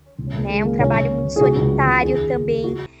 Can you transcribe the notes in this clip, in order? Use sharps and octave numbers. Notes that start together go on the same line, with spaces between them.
C#2
C#4
C#2 A#3
C#3 G#3
C#3 A#3
C#2 C#4
C#2
C#3
C#3
G#4
C#2 F#4
C#2
C#3
C#3
D#2 G#4
D#2
C#3
C#3
F#4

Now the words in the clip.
né, um trabalho muito solitário também,